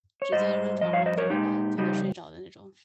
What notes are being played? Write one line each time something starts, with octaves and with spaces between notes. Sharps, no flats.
C#5
G#2 G3 C5 D#5
G2 F3 D#5
C#5 F5
C5 D#5
A#4 C#5
A#2 G#3 D#4 G4
F2 C#3 G3 D#4 G4